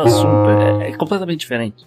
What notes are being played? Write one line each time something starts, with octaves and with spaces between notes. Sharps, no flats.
A#2
G#2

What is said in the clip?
assunto. É, é completamente diferente.